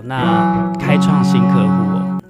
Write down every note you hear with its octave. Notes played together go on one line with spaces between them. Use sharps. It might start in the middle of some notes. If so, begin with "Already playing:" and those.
E3 F#3
C#3 F#3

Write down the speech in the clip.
那开创新客户哦，